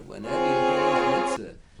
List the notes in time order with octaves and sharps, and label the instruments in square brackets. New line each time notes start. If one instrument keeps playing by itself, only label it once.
[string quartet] C4 F4 G#4 C#5